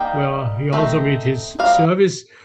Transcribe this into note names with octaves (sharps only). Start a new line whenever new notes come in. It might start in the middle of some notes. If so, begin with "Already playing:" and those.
Already playing: G3 A#3 D#4 G5
A3 C4 D#4
G3 C4 D#4 F5